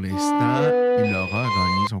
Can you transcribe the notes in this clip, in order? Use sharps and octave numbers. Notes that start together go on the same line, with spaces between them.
D4
B3
D#7
C6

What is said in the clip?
l'instant, il aura gagné son